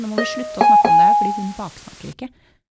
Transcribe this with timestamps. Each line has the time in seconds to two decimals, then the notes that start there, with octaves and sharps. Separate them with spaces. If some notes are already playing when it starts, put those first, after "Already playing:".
0.18 D#5
0.61 G#5
0.85 G#5